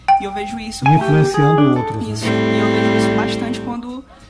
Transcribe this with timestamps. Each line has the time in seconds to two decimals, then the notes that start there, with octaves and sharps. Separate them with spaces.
0.08 G5
0.86 G#5
1.01 G4
1.34 G#4
1.58 D4
1.76 A4
2.21 A2 G3 C4